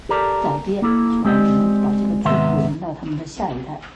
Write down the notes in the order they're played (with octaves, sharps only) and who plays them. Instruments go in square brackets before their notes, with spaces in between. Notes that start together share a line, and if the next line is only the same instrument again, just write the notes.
[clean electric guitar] G4 A4 A#4 D5
A#3 E4 A4
G#3 C4 G4 D5 D#5
G#2 C3 D#3 B3 E5 C6